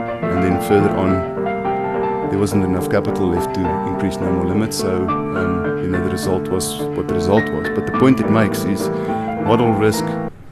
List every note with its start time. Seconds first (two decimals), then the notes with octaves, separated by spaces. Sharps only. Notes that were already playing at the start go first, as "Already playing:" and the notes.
Already playing: A#2 F5
0.08 D5
0.22 F3 A3 E5
0.37 F5
0.50 A#2 G5
0.70 G5
0.79 F3 A3
0.88 E5
1.07 C3 E5
1.26 E5
1.36 G3 A#3
1.46 F5
1.64 C3 G5
1.84 A5
1.94 G3 A#3
2.03 A5
2.23 D3
2.51 G3 A#3
2.79 D3
3.07 G3 A#3
3.36 C3 A5
3.64 G3 A#3 A5
3.94 C3
4.22 G3 A#3
4.50 D3
4.79 A3
5.08 D3 D6
5.36 A3 F6
5.64 D3 G6
5.94 A3 A6
6.23 D3
6.51 A3
6.79 D3
7.09 A3
7.37 D3 A#6
7.65 A3 A6
7.94 A2 D6
8.22 E3 G3 A#3
8.51 A2
8.80 E3 G3 A#3
9.08 A2 G5
9.28 F5
9.37 E3 A#3
9.46 A5
9.65 A2 G5
9.94 E3 A#3 A#5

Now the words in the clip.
and then further on, there wasn't enough capital left to increase no more limits. So, um, you know, the result was what the result was. But the point it makes is model risk